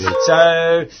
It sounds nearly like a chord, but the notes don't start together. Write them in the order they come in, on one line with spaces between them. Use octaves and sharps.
A#4 A#5 C5 C#6